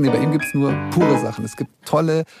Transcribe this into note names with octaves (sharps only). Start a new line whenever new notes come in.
B3 D4 D#4
G#6 D7 D#7
G2 D3
D#3 G#3 D#4 A4 B4
G#5